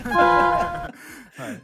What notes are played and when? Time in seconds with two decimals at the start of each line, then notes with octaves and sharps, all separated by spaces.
0.11 G#5
0.14 F4
0.18 F5
0.21 B4